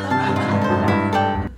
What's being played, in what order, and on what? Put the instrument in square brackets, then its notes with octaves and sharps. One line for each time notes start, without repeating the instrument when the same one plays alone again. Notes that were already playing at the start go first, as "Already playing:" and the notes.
Already playing: [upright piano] G2
[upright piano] C3 [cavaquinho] F5 A5
[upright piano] G2
[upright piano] G#2 [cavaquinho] F4
[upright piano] G2
[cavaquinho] A4 C5
[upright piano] F#2
G#2
[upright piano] G2 [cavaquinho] E4
[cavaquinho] A4 D5 G5